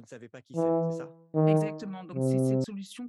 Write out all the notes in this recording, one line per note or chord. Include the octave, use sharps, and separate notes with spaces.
E3
D#3
C3